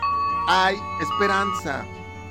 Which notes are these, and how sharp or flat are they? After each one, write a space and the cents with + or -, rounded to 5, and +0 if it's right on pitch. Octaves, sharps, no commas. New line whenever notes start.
C#6 +30
D#6 -5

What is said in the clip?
Hay esperanza.